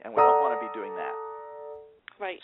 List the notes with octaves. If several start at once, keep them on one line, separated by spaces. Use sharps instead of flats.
A4 D5 F#5 A#5 D#6 E6